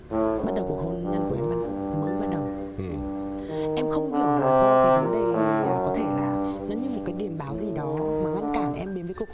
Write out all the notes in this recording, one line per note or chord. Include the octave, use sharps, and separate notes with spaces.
A2
F#2
G2
A#2
G2
G2
D#3
D3
C3
A#2
A2
F#2
G2
G2
A2
D#3
D3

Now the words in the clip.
bắt đầu cuộc hôn nhân của em bắt, mới bắt đầu ừ. em không hiểu là do cái vấn đề à, có thể là nó như một cái điềm báo gì đó mà ngăn cản em đến với cuộc